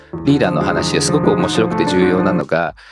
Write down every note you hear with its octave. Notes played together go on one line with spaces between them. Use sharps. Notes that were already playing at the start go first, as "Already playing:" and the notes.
E2
D3
F3
G#3
E2
D3
F3
G#3
G#2
F3
A3
D4
G#2
F3